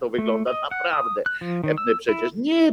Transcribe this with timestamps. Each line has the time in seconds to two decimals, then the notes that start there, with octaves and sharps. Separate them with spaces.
0.18 A3
0.47 D#5
0.71 F#5
0.93 D#6
1.26 F#6
1.41 F3
1.64 D#3
1.78 E6
2.09 E4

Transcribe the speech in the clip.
to wygląda naprawdę. Przecież nie